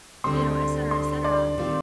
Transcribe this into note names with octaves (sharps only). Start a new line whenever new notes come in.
D2 D3 G3 C4 C6
C6
D5
D#3 G3 C4 F4